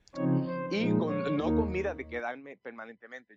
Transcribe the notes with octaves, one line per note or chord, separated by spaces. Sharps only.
C#3 F3 C4 D#4 C#5
C5
A#2 F3 G#3 D#4
C#5
D#2 D#3 A#3 D#4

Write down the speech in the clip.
Y con, no con mira de quedarme permanentemente.